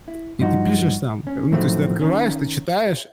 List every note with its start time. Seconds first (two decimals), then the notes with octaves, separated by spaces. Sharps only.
0.08 E4
0.39 G2 F3 D#4 F#4
1.27 C#4
1.52 A2 D#3 F3 F#3 A3 C4
2.01 D#3 C#4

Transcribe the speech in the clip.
и ты пишешь там, ну, то есть ты открываешь, ты читаешь,